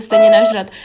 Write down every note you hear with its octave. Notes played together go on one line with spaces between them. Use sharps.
E5